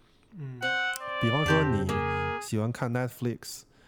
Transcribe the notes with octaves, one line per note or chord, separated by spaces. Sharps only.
C4 F#5
D5
F2 C#3 C4 C#4 G4 A5
A#3 G#4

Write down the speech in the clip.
嗯比方说你 喜欢看 Netflix，